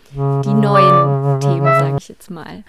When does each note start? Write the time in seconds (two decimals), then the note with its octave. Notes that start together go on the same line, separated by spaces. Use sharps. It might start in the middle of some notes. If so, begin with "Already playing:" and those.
0.13 C#3
0.43 C#3
0.74 D5
1.66 E5